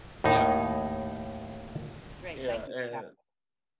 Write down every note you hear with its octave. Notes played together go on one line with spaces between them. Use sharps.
D#2 A2 D#4